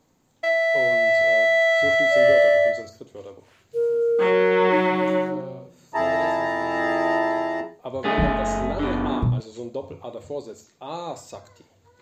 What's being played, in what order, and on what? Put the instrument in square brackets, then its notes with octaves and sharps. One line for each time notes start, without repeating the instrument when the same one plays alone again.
[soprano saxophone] E5
[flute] D5
[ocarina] A#4
[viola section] F#3
[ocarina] D#4
[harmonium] F2 E4 G#4 A5 A#5
[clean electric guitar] A3 C#4 G#4
[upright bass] F#1 F3
[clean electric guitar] B2 D3
[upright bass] B2